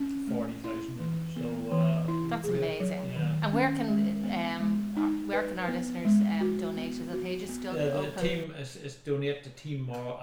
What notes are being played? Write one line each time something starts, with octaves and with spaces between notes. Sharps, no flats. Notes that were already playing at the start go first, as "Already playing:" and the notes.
Already playing: C#4
A3
E4
E3
B3
E3
E4
G#4
F#3
D#3
C#4
G#3
B3
G#3
D#4
B4
B3
G#3
F#4
B3
F#4
B3
C#5
B4